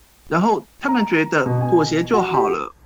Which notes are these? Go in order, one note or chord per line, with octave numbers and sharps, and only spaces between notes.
A#5
B2
G#5
F#4
G4